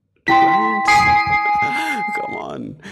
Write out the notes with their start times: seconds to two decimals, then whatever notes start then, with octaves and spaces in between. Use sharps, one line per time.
0.28 E4 G5 C6 B6
0.88 G#5 D#6 C7 D7 D#7